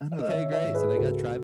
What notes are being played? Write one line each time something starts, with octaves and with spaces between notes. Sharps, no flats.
D#5
D#3 C#5 E5
C#5 E5
G#2
G#4 B4
C#2 F#4 A4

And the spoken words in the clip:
Okay, great. So they got Tribe